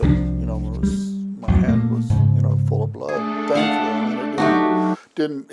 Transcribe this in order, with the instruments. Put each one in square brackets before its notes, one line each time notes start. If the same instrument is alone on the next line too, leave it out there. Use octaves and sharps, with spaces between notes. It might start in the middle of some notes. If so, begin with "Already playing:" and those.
[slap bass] C2 F3 C#4 D4
G3
A1 F2 F#3
A#2 A3 A#3
G#2 C#3
[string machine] A3 D4 A4 [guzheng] G#4
[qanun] F5 F#5 A5
[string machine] F#3 [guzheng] A3 D4 F#4 [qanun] D#4 G4